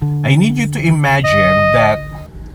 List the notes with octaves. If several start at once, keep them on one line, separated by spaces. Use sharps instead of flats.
D3
D#5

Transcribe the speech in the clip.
I need you to imagine that